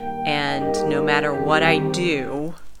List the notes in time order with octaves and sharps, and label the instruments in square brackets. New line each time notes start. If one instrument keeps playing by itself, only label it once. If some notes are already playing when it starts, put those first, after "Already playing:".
Already playing: [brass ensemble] G2 D#3 A#3 [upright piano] G5
[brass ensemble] G3 A#3 D#4 A#4 [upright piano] D#5
[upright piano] G4
G4
[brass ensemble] D#3 G3 C4 [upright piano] G4
[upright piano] G4
G4
G4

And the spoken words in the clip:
And no matter what I do,